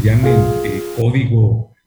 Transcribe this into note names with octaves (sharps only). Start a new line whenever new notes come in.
F4 G#4